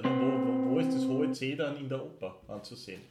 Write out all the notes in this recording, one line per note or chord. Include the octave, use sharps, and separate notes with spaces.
C4 B4 C5